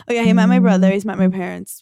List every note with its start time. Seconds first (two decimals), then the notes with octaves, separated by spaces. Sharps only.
0.25 F#3
1.19 F#3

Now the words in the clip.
"Oh yeah, he met my brother. He's met my parents.